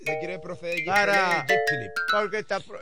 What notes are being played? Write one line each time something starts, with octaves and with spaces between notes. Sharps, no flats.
A#4 D#5 G5 C#7 D#7
D#7
C7 D7
A#6 C7
A#6 C7
A#6 C7
A4 D5 F5 A6 B6
G#6 A#6
F6 G6
E6 F#6